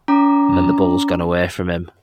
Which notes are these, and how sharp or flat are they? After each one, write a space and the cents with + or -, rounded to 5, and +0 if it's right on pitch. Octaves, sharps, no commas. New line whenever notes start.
C#4 +40 A#5 +0 D6 +0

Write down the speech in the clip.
and the Mm. ball's gone away from him.